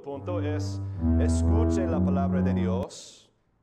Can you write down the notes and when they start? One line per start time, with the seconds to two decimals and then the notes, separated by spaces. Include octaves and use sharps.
0.11 G2
0.99 E2
1.43 E2
1.86 F#2
2.29 F#2